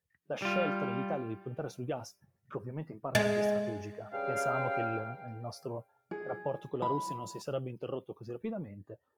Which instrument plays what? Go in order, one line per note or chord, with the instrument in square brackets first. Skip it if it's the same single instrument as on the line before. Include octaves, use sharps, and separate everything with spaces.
[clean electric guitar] G3 F4
[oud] G#3
[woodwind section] G2 C#3 F5 G5
[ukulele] G#4
B5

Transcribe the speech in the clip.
la scelta dell'Italia di puntare sul gas, che ovviamente in parte è anche strategica, pensavamo che il, il nostro rapporto con la Russia non si sarebbe interrotto così rapidamente,